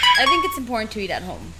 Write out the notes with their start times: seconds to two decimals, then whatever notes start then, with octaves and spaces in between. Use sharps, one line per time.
0.03 B5
0.15 G#6
0.26 C#6